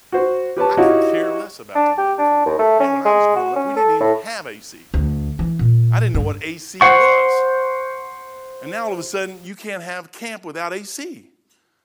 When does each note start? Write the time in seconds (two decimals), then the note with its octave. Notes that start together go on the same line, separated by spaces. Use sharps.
0.12 F#4 C5
0.57 G4 B4 C#5 A5
0.77 D#4 E4 F#4 G4 C#5 F5
1.75 D4
1.98 G4
2.18 D4
2.46 D#2
2.59 A3
2.80 C#4
3.05 G#3
3.36 F#4
3.56 C#4
3.76 A4
4.00 A2
4.94 D2
5.39 E3
5.59 A#2
6.14 G2
6.81 C5 F#5 C#6